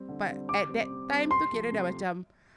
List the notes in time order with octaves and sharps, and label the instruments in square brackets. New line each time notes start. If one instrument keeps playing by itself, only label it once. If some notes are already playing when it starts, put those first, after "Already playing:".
Already playing: [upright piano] G3 C4
D3
G3 C4
[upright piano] C3 [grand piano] D6
[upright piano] G3 C4
C3
C4
G3
[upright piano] C3 [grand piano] C6
[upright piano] F3 A3
C3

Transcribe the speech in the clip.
but at that time tu kira dah macam